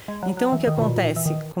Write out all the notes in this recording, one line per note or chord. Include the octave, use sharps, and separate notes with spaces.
G#3
F#3
F#3
E3
D#3
A#2
B2
A#2
E3
D#3